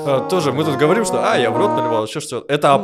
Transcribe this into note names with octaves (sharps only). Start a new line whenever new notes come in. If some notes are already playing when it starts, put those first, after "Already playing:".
Already playing: D#3
C#4
G#2
F4
F#3
B3
A#2
D#4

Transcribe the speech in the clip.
А, тоже мы тут говорим, что, а, я в рот наливал, еще что Это Ну,